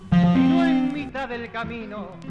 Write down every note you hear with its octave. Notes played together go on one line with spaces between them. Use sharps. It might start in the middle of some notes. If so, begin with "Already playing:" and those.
F3
F3
C4